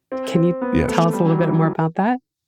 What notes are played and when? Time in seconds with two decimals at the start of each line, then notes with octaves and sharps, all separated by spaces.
0.12 C4
0.36 C4
0.61 B3
0.88 A3
1.13 G3
1.26 F#3
1.39 E3
1.51 F#3